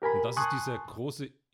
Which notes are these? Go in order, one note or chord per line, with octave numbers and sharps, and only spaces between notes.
G4 A#4 G#5 B5
G#5 A5 C6 C#6 D#6 F#6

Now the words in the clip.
Und das ist dieser große,